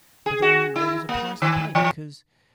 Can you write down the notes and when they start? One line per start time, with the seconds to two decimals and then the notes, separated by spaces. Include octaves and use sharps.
0.26 G#4
0.42 F#4
0.76 E4
1.09 A#3
1.42 D#3
1.75 E3